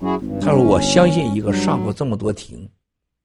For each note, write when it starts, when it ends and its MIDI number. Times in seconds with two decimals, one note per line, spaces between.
0.01 0.15 42
0.01 0.15 64
0.01 0.15 66
0.01 0.15 68
0.22 0.37 32
0.22 0.40 43
0.42 0.59 43
0.42 1.33 61
0.64 1.16 31
1.46 1.80 43
1.46 1.90 54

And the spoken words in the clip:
他说我相信一个上过这么多庭、